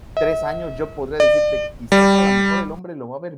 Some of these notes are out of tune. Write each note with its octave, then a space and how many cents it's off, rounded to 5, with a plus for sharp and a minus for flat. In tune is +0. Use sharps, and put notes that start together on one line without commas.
E5 -45
D5 +35
G3 +5